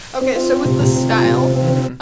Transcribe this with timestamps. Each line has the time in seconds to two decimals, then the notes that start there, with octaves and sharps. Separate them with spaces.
0.21 C4
0.36 F4
0.51 C4
0.65 C3
0.80 C3
0.95 C4
1.10 F4
1.25 C3
1.40 C4
1.55 C4
1.70 C4